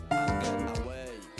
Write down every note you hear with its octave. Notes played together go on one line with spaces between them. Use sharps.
D3 F5
G2
A#3
A#3